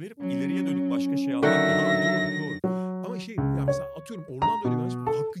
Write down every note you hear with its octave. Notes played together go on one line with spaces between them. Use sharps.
F#3 C#4
D3 D#3 F#3 F#4 E5 A#6
F#3
C#2
C#5
A#5
B2
A4